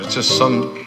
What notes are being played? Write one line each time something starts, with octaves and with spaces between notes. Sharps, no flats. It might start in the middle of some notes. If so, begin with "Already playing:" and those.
C4 E4
D#3 G3 C5